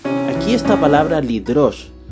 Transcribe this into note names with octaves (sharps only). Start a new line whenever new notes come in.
C3 C#4
E3
A2 C#4